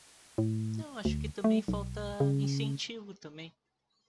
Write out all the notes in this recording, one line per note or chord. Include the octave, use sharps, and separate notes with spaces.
A2
D2
A3
B1
C#3